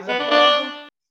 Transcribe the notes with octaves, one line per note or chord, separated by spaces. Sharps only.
B3
D4
D4